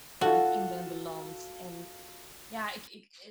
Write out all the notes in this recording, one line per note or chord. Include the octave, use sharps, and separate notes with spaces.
F4 F#4 A4